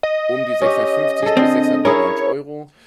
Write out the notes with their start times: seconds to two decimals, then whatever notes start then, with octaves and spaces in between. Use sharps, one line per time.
0.03 D#5
0.62 C#4 G4
1.23 G#4 A4
1.37 D3 C4
1.85 C#4 E4 G#4 A#4 C#5